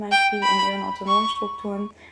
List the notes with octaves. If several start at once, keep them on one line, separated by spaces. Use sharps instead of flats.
G5
B5
C#6